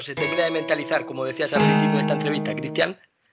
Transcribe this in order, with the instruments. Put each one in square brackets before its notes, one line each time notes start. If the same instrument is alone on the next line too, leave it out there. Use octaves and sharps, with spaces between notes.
[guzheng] E3 C#5
[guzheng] D#3 A3 [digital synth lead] G#3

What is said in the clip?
¿Se termina de mentalizar, como decías al principio de esta entrevista, Cristian?